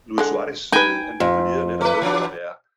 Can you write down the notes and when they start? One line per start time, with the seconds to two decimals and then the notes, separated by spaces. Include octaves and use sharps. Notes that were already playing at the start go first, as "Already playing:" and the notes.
0.18 D3 G#3 F#5
0.72 D#4 B4 G5 G#5
1.20 F2
1.81 A3 B4
2.01 E3 F#3 D4